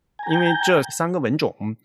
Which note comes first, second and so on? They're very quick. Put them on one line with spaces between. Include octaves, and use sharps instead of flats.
G#5 A#5 G5 G6